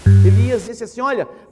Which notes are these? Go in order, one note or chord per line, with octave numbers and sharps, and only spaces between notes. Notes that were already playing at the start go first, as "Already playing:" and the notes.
G2